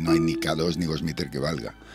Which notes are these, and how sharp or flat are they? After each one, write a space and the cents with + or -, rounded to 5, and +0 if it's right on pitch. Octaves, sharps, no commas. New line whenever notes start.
E4 +15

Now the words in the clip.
no hay ni K2 ni Gosmeter que valga.